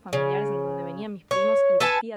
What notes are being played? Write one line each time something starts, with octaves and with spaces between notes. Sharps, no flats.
C#3
C#5
A4 B4 G#5 A5